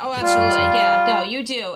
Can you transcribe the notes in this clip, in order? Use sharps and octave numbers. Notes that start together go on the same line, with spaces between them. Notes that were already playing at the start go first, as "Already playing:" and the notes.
G3 F4